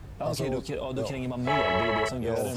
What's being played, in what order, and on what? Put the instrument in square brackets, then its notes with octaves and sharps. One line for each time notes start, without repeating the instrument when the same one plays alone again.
[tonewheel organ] A4 C#5 B5 [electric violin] E5 [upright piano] G#5